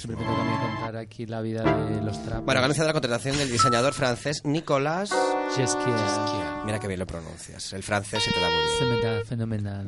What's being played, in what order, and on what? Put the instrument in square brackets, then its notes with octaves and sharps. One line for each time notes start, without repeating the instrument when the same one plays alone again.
[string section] C2 D#3 C#4 E4 A5 C6
[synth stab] D2 D#3 A3 E4 G4 F5
[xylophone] E6
[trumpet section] D4 [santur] D#4 F#4 [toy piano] B4 C5 F#5
[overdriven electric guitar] A#4